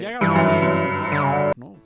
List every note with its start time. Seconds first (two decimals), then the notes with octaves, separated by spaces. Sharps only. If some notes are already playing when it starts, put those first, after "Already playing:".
0.21 G2 E3
0.35 F#2
0.62 F#2
1.12 D3
1.23 C#3
1.33 D3